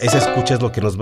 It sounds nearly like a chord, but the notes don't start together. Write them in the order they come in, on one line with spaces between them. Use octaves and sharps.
E5 F#4 D5 F#5 C4